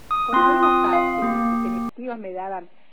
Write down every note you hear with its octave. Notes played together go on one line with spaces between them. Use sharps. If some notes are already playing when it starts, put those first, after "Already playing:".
D#6
C4 F4 C6
D#6
F5
A#3 G4